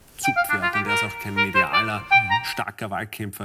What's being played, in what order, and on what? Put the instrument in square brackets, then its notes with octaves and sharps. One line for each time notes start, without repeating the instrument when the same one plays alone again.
[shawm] G5
F5
D4
F4
G4
A#4
A#4
C5
D5
G5
A#5